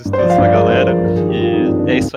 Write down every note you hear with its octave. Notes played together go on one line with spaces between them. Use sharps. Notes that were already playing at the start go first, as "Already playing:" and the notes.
G2
C5
D5
F3
F5
G2 D5
G#3 A#4
G2 C5
F3 A#4
G2 A#4
G#4
D#3
G4
G2 F4
G#3 D#4
C4
D4
G2
D4
D#3 C4